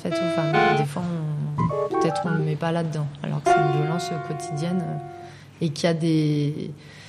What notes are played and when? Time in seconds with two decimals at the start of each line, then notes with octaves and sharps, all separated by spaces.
0.11 E4
0.53 G#3 A3 F4 F#5 G5
1.57 D#2 A#2 E3 B5 C6
1.70 G#4 A4 D5 D#5 C#6
1.90 E4 F#4 G4 A4 G5 C#6
2.07 D5 G5 G#5 E6
2.24 F#3 G#4 G#5 F6 F#6
2.39 G4
3.46 F4 F#4 F5